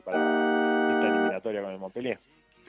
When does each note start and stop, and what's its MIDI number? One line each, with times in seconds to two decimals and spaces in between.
0.13 1.28 58
0.13 1.28 63
0.13 1.28 67
0.13 1.28 78